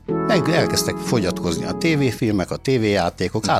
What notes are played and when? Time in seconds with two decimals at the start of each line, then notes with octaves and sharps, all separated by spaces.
0.09 E3 G#3 C#4 E4 F#4 A4
0.33 G#4
0.58 F#3 A3 E4 G#4
1.07 F#3 A3 E4
1.56 B2 A3 C#4 G#4